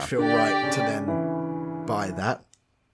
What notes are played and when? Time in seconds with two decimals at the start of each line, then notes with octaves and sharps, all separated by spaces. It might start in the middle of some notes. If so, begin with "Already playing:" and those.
0.18 D3 D4 G4 D5 G5
0.62 C#3 C#4
1.08 E3 E4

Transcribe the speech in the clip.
feel right to then buy that.